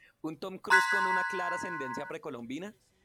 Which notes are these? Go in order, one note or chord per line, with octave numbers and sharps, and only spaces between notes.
A#5 C6 F#6 G#6 B6